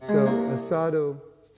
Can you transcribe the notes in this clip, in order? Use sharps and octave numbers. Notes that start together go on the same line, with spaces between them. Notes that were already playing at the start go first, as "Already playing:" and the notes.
Already playing: C3
G#3
C2 A#3